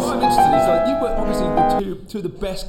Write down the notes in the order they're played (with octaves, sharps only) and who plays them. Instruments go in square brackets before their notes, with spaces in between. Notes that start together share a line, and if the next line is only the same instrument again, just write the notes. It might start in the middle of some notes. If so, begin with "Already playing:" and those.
Already playing: [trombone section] A#2 G3 B3
[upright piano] G#5
G5
E5
E5
[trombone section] D#3 G#3 B3
[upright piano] G5